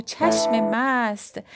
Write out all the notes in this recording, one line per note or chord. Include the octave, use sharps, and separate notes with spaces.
A2 E3 A3 D4 A4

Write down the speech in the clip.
چشم مست